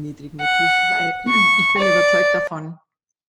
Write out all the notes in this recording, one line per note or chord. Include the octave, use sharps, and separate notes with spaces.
F#5
C#6
D5